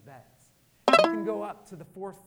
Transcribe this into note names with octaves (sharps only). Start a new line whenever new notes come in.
C4
E5
D#5
E4